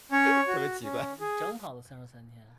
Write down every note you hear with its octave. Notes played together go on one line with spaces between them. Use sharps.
C#4 C#5
F#4
C#4
G#4